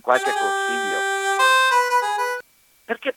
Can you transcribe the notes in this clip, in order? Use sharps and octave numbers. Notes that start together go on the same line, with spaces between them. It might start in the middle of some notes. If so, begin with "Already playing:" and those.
G4
G#4
G4
C5
B4
B4
G#4
B4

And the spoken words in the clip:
qualche consiglio. Perché